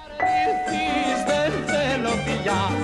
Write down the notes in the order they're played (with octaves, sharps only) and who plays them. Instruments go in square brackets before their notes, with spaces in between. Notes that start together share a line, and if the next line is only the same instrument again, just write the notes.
[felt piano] F#5 B6